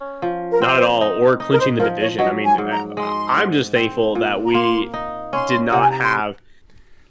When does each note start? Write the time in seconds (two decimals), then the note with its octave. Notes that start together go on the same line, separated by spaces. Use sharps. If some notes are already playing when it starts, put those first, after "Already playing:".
Already playing: C#4
0.22 F3
0.52 A#4
0.62 C4 C5
1.01 D#4
1.40 D#4
1.52 A#4
1.60 C5
1.79 F3 A#4
1.99 C#5
2.19 F#3 D#5
2.45 G#5
2.58 G#2
2.72 A#5
2.97 G#3 C6
3.37 G#2
3.76 C4
4.15 A#2
4.45 A#5
4.54 A#3 C6
4.94 D#4
5.33 C#4 C6
5.70 C3 F#5
5.80 G#5
5.90 A#5
6.02 C6